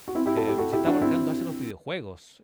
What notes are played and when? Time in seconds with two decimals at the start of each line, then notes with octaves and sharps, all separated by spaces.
0.08 F#4
0.15 C4 E4
0.26 E4 G4
0.36 F#4 A4
0.48 E4 G4
0.58 F#4 A4
0.72 E4 G4
0.86 D4 F#4
1.02 C4 E4